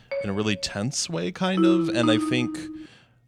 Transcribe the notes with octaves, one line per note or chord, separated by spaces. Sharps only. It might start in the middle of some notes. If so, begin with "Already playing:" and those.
C#5
E4
D#4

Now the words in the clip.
in a really tense way, kind of. And I think